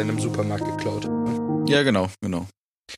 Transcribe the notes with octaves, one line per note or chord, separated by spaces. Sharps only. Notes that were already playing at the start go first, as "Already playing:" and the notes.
Already playing: D#3
G#2
D#4
A#3
D#3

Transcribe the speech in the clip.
in einem Supermarkt geklaut. Ne? Ja, genau, genau.